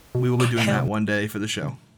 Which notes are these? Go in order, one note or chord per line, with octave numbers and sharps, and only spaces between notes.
B2
D#3
C3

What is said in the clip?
We will be doing Hell- that one day for the show.